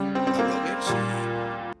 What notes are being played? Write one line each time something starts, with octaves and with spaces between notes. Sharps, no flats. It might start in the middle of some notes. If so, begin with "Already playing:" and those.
Already playing: C#3 G3
C4
C4
A#3
A#2 G3